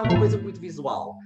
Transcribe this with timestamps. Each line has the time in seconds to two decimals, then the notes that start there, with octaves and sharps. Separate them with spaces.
0.05 B2
0.10 F3
0.16 A2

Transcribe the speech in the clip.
uma coisa muito visual.